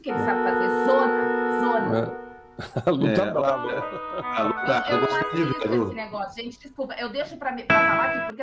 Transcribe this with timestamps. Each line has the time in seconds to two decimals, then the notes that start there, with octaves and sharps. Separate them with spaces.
0.09 B3 F#4 A4 A#4
3.49 D4
3.66 B4
3.81 D#4
4.22 B3
4.39 A3
4.57 F#5
4.91 G#4
5.24 B4
7.70 E4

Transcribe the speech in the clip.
que ele é. sabe fazer, zona, zona. É. A luta é, brava. Né? A luta, eu, eu não assisto esse negócio, gente. Desculpa, eu deixo para falar aqui, porque